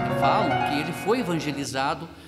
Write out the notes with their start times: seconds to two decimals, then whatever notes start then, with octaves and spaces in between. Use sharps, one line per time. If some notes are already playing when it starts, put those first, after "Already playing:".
Already playing: C#2 B2 F#3 F5
0.10 C#5
0.22 F5
0.27 D#5
0.41 F5
0.51 F#5
0.60 G#5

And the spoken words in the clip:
falam que ele foi evangelizado